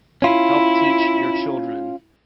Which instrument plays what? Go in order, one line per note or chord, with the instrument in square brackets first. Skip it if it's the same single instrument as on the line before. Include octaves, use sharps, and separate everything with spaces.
[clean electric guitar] C#4 F4 [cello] E4